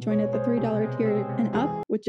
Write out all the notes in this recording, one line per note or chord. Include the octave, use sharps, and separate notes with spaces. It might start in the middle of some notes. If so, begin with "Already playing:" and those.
Already playing: B2
G#3 C#5
G#3 C5
C3 G#4
G#3
C4
C3
E3 G#4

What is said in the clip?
join at the $3 tier and up, which